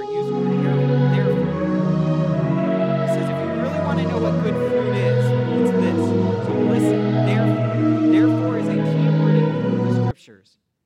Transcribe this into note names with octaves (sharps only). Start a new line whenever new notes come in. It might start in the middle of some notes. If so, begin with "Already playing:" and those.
Already playing: G#4
C#3 F#3 B3
B4
E2 D#3 F#3 C#5
D#5
C#3 F#3 A#3 C#4 E4 E5
F#2 E3 A#3 E4 D#5
C#5
B2 G#3 B3 B4
A#4
G#2 F#3 B3 E4
B2 G#3 B3 D#4 G#4
E5
A#2 A#3 D#4 E5
D#3 G#3 C#4 B4
A#4
A#2 F#3 B3 B4